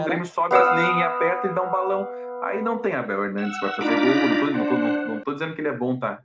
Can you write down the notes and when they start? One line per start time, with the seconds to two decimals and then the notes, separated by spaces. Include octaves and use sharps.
0.51 B3 F5 F#5 E6
3.38 F#5 E6
3.81 D4 D#4 F4 A#5 B5 D6
4.54 D4 C5 F#5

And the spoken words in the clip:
o Grêmio sobe as linhas, aperta, ele dá um balão, Aí não tem Abel Hernandes que vai fazer gol. Não tô, não, tô, não, não tô dizendo que ele é bom, tá?